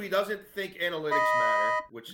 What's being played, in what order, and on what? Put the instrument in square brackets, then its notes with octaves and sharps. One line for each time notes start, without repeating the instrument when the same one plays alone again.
[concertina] D#5 B5